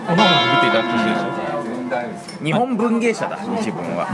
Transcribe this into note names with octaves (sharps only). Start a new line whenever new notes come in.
E4 F4 C#5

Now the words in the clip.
おのおのググっていただくとしてですよ。日本文芸社だ日文は。